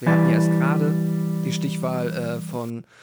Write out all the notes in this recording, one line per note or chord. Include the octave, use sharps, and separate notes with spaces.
E3 G3 E4 D5